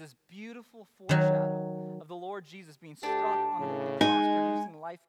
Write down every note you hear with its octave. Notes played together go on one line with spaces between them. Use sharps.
D#3 F#3
D2 D4 G4 A4 A5
A2 C#3
G#3 D#4 F#5 G#5